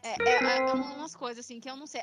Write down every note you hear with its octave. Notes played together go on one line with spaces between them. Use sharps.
A#4
B4
C4